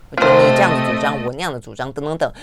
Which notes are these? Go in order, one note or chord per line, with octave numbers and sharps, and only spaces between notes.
C3 A3 C4 F4 C5 D#5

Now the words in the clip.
我觉得你这样子主张，我那样的主张，等等等。